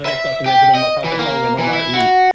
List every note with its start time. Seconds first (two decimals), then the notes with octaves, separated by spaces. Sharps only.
0.06 E5
0.46 G4
0.75 D#5
1.04 E3
1.19 A#3
1.58 E3
1.73 E4
1.93 F#4